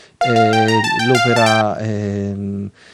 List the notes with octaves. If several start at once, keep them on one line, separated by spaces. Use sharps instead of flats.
F5
F5
G5
A#5
A5
G5
F5
A5
G5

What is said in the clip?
eh, l'opera eh,